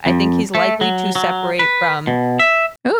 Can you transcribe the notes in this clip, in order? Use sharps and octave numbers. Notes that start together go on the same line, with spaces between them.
F2
A3
F#3
F#3
B4
B2
E5